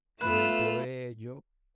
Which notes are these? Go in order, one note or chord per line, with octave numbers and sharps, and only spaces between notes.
A3 B3 F4 A4 B4 E7